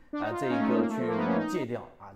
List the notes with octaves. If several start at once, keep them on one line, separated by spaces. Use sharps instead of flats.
D4
D#4
F4
D#4
C#4
A3
A3
A#3
A3
F3
A#3
B3
C#4
D#4